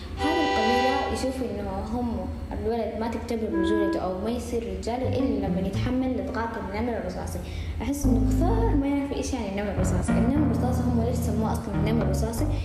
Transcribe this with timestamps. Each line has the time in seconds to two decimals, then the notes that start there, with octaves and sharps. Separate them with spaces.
0.18 G4 B4
3.49 E4
5.04 G2
5.20 C#4
5.48 F3
5.74 A2
8.04 G#1 A3 C4
9.77 G#1 C#2 F#2
10.08 B1 F3 A#3
10.36 E2 A#2
11.74 D#1 D#3
12.02 C#2
12.38 G1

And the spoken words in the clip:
هذه القبيلة يشوفوا إنه هم الولد ما تكتمل رجولته أو ما يصير رجال إلا لما يتحمل لضغط النمر الرصاصي. أحس إنه كثار ما يعرف إيش يعني النمر الرصاصي. النمر الرصاصي هم ليش سموه أصلا النمر الرصاصي؟